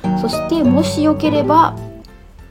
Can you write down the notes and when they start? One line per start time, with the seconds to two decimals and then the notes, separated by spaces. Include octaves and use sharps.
0.04 D#2 D#3 F#3 G5
0.33 D#5
0.64 G2 D3 F#3 C#5
1.24 A2 F3 B4
1.35 A4
1.44 G4